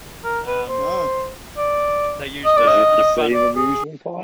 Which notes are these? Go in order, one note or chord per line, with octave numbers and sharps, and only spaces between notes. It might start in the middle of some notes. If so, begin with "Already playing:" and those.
A#4
B4
C5
D5
D#5
D5
D#5
D5
G#4